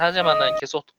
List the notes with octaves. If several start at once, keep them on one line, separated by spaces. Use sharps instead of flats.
D#5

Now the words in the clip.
하지만은 계속